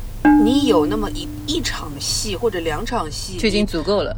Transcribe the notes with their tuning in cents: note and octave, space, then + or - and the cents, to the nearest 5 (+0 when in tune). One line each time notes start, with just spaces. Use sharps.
D4 +25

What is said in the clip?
你有那么一一场戏或者两场戏，就已经足够了。